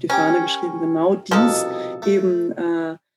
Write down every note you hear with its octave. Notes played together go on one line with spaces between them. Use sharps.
C#4 G4 A#4
C2 B2 F3 D#4 A4
A3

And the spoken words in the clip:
die Fahne geschrieben, genau dies eben äh,